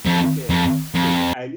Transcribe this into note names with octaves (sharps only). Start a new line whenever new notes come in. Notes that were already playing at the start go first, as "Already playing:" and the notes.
F2
F2
F2